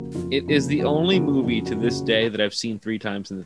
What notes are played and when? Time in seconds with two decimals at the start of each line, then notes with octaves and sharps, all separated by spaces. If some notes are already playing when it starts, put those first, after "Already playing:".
Already playing: F2 C#3 F3 A#3 F#4
0.15 F2 F4
0.48 C#3 F3 A#3
0.79 F2 F#4
1.12 C#3 F3 A#3 F#4
1.44 F2 F#4
1.66 F#4
1.76 C#3 F3 A#3
1.87 F#4
2.09 A#2 F#4